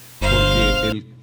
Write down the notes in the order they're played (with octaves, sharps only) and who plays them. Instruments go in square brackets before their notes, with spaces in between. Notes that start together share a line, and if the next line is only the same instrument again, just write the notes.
[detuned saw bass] G1 [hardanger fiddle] C5 F5